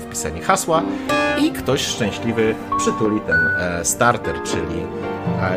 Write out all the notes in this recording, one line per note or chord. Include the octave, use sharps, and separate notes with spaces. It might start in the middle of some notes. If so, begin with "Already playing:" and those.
G2
D3 D4 G#5
C#6
F#6
F4 G#4 A5 D#6 G#6
A3 F4 A#4
F#4 A#4 C5 F5 G5
B2 F3 G3 A3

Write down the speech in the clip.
wpisanie hasła i ktoś szczęśliwy przytuli ten e, starter, czyli a